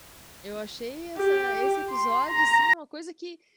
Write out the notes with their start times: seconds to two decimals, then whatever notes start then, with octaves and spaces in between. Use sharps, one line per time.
1.17 G4
1.90 C6
2.29 A#5